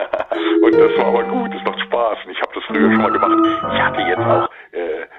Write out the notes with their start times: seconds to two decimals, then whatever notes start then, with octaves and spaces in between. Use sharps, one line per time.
0.33 E4 F4 G#4
0.73 A#4 E5
0.96 G3
2.69 A3
2.83 A2
2.96 E6
3.12 D#6
3.25 E4
3.44 F#7
3.63 F#1
3.82 E5
3.97 F#5
4.17 A#2
4.31 E6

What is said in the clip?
und das war aber gut, es macht Spaß. Und ich habe das früher schon mal gemacht. Ich hatte jetzt auch, äh,